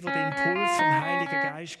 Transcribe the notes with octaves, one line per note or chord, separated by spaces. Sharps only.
C#4
C#4
F4
D#4
C#4
C#4